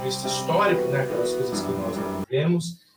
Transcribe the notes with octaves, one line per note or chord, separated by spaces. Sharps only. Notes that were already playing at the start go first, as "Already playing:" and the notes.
Already playing: C3 G3 C4
C3 G3 C4
E3 B3 F#4 B4
E3 B3 F#4 B4
F#2 E3 G3 D4
F#2 E3 G3 D4